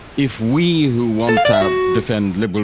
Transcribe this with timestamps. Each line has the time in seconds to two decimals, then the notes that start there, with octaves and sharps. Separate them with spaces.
1.29 A4
1.37 F5
1.45 D5
1.53 E5
1.61 F#4